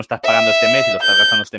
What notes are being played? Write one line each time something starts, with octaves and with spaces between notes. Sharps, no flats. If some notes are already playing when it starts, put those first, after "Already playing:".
E5
G6